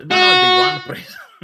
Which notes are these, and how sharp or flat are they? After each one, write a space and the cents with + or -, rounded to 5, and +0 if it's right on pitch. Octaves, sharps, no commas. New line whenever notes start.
F#4 -15